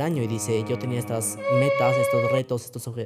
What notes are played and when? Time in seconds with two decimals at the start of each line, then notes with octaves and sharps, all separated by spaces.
0.10 G#2
1.38 C#5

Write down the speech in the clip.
año y dice, yo tenía estas metas, estos retos, estos